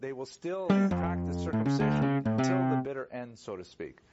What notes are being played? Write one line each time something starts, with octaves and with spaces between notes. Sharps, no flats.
G3
F2
A2
C#3
D2
C#3
A2
C3